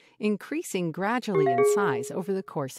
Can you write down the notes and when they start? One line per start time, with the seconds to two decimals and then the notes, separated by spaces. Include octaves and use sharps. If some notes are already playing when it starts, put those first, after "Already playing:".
1.35 G4
1.46 F5
1.58 G#4